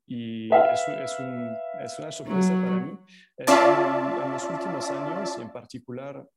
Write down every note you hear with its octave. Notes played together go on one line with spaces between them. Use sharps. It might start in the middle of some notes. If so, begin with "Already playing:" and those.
B4 E5 F5
F#3
C#4 F4 D5 E5 A5